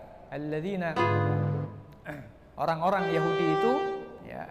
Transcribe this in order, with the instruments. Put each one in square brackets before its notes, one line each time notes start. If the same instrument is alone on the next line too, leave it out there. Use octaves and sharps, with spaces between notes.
[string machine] G#2 D3 [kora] B3 F4 G#4
[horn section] G4